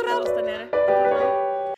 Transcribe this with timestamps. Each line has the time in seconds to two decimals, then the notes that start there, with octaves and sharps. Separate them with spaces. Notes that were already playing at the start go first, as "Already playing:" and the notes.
Already playing: F#4 A4
0.10 C#5 E5
0.25 B4 D5
0.73 B4 D5
0.88 G4 B4
1.05 B4
1.11 C#5
1.20 G4 B4